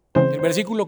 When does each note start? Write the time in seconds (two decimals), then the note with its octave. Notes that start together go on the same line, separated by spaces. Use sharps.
0.15 C#3 E3 G#3 C4 C5
0.39 C5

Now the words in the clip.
El versículo